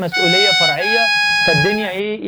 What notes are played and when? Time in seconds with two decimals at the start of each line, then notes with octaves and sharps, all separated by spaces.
0.14 F#5
0.81 G#5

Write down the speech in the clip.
مسؤولية فرعية. فالدنيا إيه؟